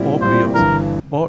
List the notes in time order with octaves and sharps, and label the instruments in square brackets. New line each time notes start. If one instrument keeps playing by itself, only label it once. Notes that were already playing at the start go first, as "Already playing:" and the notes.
Already playing: [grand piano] A#2 G3 C4 E4
[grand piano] A#2 G3 C4 E4 [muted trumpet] C5
[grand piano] G1 G2 E3 [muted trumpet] A#4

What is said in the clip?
obvios o